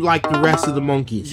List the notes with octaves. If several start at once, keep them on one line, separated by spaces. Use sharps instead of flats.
D#3
F4
B3
E3
D3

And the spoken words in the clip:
like the rest of the monkeys.